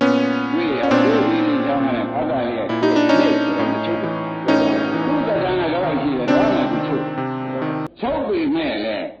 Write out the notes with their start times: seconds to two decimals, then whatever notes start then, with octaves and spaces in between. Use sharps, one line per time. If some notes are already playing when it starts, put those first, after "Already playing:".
0.01 A#2 B3 C#4
0.83 C#4
0.91 A#2 C4 D4
1.80 A#2
2.69 A#2 E4
2.83 D#4
2.96 D4
3.09 C#4 D#4
3.59 A2
4.04 E3
4.48 A2 C#4 D#4
4.94 E3
5.38 C3
5.83 D#3
6.27 C3 C4 D4
6.73 D#3
7.18 C3
7.62 D#3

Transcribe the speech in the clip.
တွေ့ရတွေ့ပြီးဒီချမ်းကလည်းဘောဓလေးကတစ်နှစ်ဆိုတော့မချုပ်ဘူးသူ့သက်တမ်းကတော့ရှိတယ်တော့မှသူချုပ်ချုပ်ပြီမဲ့လေ